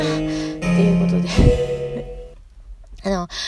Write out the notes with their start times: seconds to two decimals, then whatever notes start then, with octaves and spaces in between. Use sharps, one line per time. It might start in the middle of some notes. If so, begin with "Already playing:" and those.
Already playing: G#2 D#3 E5
0.62 F2 C#3 F3 D#5
1.35 C#2 B2 E5